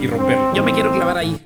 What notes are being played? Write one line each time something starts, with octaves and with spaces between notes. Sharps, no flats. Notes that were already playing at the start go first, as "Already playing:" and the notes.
Already playing: G2 D3 G3
C4
A2 E3 G3 B3 C4 D#4
A2 E3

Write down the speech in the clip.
y romperla. Yo me quiero clavar ahí.